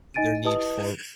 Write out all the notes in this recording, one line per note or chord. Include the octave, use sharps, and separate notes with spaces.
D#4 D#5 G#5 A6 D7 D#7
E4 G4 B4 D#5 A5 D#6